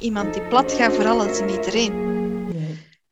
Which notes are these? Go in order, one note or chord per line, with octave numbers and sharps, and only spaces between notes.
F3 D#4 A4
C#4 D4 F#4 A4 C5 D#5
A3 F4 A#4 C#5 E5
F#3 A#3 G#4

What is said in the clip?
iemand die plat gaat voor alles en iedereen. Nee.